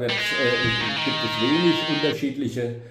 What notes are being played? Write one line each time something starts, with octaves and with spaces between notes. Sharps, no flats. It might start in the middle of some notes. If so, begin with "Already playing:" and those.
G3
G#3
D#3
C#3
D#3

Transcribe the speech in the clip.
wird, äh, gibt es wenig unterschiedliche,